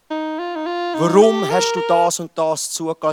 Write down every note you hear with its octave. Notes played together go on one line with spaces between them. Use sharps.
D#4
F4
D#4
F4
D#4
G4
A#4
A#4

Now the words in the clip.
Warum hast du das und das zugelassen?